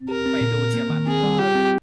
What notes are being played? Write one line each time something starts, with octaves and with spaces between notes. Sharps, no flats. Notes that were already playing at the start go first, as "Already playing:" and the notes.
Already playing: C4
G4 A#4
C4
A#2
C4
A#3
D#3
C4 G#4
G3
F4 G4
C4